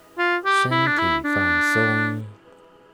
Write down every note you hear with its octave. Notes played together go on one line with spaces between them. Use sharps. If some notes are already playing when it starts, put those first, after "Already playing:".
F4
G4
E4
D4
E4
D4